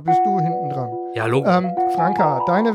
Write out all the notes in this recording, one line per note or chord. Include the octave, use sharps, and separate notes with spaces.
F4 F#5
B4 D5
F4
B4 D5
F5
F4 F#5
G#5
B4 D5 A#5
B5